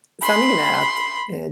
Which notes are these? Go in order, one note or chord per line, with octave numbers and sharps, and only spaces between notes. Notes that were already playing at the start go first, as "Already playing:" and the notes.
B5 C6